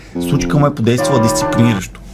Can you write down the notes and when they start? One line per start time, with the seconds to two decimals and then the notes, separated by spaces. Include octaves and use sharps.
0.15 F2
0.98 D#3 G3 F4 C#5 D5
1.41 D4 A5